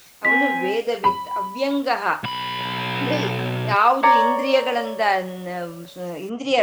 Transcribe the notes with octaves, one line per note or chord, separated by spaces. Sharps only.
C4 G#5 B6
B5
B1 B5
C#5 D5 A#5